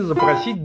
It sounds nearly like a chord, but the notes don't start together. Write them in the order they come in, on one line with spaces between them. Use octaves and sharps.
F4 B5 G5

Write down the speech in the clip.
запросить